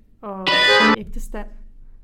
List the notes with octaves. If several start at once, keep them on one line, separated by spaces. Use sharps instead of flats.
B4 D5 D#5
G#4 C5
A3 D4 A4 B5